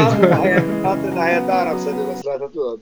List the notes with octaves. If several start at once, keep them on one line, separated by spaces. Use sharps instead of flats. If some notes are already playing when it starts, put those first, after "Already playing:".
Already playing: C#3
G#3
E3
E3
G#3
C#3
F#3
B3
B3
F#3
B3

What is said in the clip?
Antenna helyett, antenna helyett áramszedő lesz rajta, tudod?